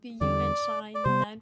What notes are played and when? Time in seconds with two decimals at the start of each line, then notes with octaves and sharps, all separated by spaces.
0.21 E2 D3 G3 D5
0.95 D5
1.04 C3 G3 B3 C5